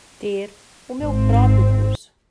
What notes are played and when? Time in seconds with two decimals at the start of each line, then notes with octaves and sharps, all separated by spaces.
1.02 G#1 C4